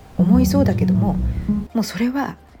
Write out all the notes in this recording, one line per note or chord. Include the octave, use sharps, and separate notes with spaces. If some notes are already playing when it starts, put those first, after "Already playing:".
F#3
D#2
G2
A#2
F#3
A2
G1
B1
D1
G#3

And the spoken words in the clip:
思いそうだけどももうそれは